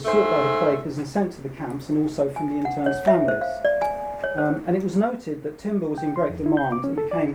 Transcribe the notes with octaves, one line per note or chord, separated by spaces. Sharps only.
G#2 A3 C5 E5
G#5
F#5
C#5
E5
C5
F5
D5
G#5
C#5
C5
G5
C6
F2
E4
G6
D6
C#4
A4
D5